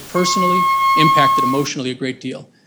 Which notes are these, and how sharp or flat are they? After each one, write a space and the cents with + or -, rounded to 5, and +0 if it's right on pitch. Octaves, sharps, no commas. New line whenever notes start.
C#6 -40